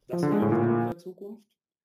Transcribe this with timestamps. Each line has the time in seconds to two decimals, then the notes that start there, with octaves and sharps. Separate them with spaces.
0.13 F3
0.23 D3
0.32 G#3
0.42 A2
0.52 A#2